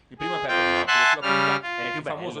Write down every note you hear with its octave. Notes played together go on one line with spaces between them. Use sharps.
G#4
F2 C4 F4 G5
E5 F#5 G#5 A5 C6 F#6
C#3 G3 F6
F4